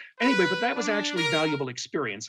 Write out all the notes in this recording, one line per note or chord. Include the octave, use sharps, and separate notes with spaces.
B4
D4
A#4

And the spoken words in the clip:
anyway, but that was actually valuable experience.